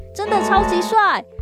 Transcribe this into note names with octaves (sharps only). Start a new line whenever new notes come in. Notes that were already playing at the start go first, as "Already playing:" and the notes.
G#3 A3 F#4 B4 C#5 A5